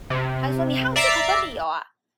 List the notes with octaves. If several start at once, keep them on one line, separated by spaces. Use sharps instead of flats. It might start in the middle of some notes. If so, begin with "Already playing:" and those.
C3
D5 E5 A#5 C7 D7